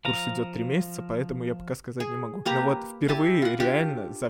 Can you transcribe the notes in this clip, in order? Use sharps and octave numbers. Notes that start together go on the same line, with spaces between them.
F3 F5 A#5
G#4
A#3 G4 B4 A#5
E4 G4 G#5 A5
F4 F#5
D4 F4 G4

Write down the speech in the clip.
Курс идет три месяца, поэтому я пока сказать не могу. Но вот впервые реально за